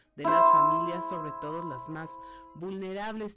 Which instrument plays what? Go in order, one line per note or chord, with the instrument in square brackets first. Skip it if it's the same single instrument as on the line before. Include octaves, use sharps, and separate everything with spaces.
[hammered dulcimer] E4 C5